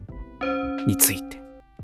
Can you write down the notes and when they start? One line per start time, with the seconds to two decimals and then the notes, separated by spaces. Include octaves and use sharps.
0.41 C#4 C5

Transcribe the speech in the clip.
について。